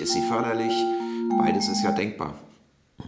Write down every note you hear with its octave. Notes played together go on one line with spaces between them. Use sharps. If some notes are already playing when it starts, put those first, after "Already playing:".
Already playing: F4
A#3 G5
F4 G5
F4
A#3
G#3 G5
G#3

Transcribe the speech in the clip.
Ist sie förderlich? Beides ist ja denkbar.